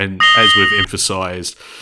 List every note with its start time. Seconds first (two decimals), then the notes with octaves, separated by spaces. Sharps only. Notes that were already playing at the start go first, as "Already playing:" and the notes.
0.20 D#6 A#6 C7 F7 G7
0.43 G7